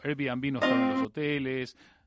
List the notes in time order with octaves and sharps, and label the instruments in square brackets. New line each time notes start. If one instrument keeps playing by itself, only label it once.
[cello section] C4 [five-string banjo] F4 D#5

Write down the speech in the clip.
Airbnb no estaba en los hoteles,